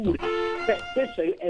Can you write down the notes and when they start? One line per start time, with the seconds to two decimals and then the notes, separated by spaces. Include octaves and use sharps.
0.19 F4 A4
0.57 F5